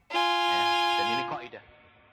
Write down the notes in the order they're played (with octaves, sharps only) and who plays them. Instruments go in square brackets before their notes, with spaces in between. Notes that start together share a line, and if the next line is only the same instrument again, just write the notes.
[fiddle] F4 G#5